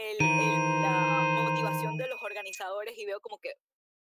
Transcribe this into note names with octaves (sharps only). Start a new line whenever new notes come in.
D#3 E3 C5 A#5 D#7